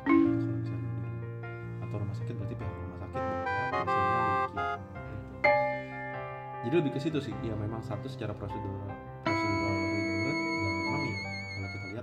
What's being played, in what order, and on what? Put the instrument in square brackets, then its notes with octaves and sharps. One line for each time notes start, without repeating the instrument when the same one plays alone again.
[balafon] C#4 E4
[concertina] C4
B4 G5
C#4 F#4 G#4 D#5 C6
G4 C5
G#4 F5
[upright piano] D5 G#5 C7
[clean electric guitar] E4 [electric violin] C#7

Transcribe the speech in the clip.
atau itu kalau misalnya di atau rumah sakit berarti pihak rumah sakit bahwa hasilnya demikian gitu. jadi lebih ke situ sih ya memang satu secara prosedural prosedural ribet dan memang ya kalau kita lihat